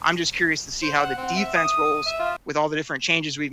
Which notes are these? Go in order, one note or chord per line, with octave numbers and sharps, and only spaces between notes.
C5
F#5
C4
E5
D#6
E5
F4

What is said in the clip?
I'm just curious to see how the defense rolls with all the different changes we've